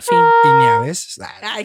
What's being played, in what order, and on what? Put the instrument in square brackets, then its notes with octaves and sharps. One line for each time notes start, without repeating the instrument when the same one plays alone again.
[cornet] A#4